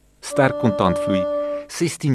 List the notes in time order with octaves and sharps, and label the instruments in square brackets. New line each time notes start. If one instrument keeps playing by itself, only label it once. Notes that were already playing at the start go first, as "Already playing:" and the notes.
[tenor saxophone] D4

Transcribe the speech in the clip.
sterk kontantvloei, 16